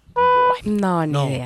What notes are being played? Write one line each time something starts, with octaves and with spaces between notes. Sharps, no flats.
B4